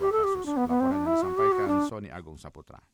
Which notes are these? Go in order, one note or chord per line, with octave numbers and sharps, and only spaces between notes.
G4
A4
G4
F#4
D4
B3
B3
C4
D4
E4
F#4
G4
F#4
D4